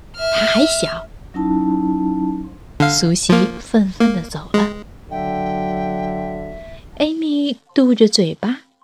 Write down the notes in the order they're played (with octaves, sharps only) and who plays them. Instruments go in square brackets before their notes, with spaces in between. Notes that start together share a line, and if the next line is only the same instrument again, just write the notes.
[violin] E5 F6
[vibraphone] F#3 C#4 D#4 E4 A5
[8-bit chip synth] D3 F5
F3 A#3
A#3
G#3
[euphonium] D3 [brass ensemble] F#3 [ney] E5 [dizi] G5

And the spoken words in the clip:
他还小。苏西愤愤地走了。艾米嘟着嘴巴，